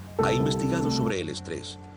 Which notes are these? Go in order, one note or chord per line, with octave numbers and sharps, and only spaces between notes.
C2 A4
C2
C3
A3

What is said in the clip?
ha investigado sobre el estrés,